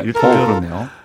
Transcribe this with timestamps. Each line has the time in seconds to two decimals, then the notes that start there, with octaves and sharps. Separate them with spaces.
0.15 A#4
0.19 A4
0.23 F4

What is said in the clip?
이를테면 어, 그렇네요.